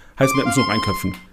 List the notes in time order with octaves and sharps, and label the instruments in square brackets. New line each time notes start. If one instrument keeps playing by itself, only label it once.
[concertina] D6
C6
F5
C6
C6